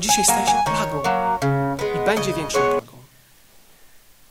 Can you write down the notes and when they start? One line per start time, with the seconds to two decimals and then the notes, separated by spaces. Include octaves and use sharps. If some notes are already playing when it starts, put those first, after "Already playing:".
0.09 G#5
0.28 F#3 A#3 G#5
0.47 G#5
0.66 D#3 C#5
1.04 F#3 A#3
1.42 C#3
1.79 G#3 B3
2.16 C#3 D#5
2.54 G#3 B3 C#5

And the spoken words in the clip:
dzisiaj staje się plagą i będzie większą plagą.